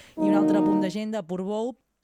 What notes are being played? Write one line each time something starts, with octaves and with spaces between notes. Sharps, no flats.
D#3 F#3 A#3 D#4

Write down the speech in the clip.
I un altre punt d'agenda, Portbou,